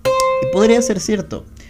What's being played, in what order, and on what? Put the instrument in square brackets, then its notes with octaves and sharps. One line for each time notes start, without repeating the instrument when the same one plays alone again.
[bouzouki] C5